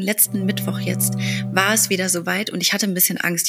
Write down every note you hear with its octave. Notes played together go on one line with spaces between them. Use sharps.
B2 G3